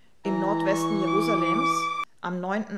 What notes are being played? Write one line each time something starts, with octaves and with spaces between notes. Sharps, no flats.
E3 A#5
C#6
D6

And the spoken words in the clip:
im Nordwesten Jerusalems am 9.